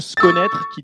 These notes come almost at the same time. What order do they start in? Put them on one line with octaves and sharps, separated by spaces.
A6 E6 C#6